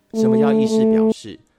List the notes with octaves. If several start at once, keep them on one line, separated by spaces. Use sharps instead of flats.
A3
A3